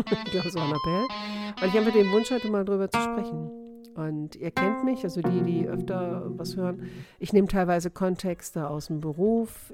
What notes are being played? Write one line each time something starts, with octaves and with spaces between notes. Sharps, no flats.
A3
B4
B2
C6
G#3
B3
B4
A#3
C4
C3 F3 F#3 A#3 F4 F#4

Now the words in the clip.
ich glaube, es war ein Appell, weil ich einfach den Wunsch hatte, mal drüber zu sprechen. Und ihr kennt mich, also die, die öfter was hören. Ich nehme teilweise Kontexte aus dem Beruf.